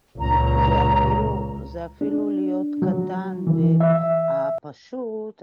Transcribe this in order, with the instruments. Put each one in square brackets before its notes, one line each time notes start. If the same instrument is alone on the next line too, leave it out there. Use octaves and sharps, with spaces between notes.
[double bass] C#2 A#2 [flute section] A#5
[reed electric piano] D4
F#3
E3
E5